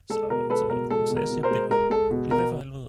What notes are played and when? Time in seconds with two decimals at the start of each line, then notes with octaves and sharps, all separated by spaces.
0.10 G#3 A4
0.30 B2 A#4
0.50 G#3 A4 B4
0.70 B2 A#4
0.90 G#3 A4
1.10 B2
1.16 A#4
1.30 B2
1.43 A#4 C5
1.51 G#3
1.71 G#3 A#4
1.90 G#3 A4
2.11 B2
2.31 B2 A#4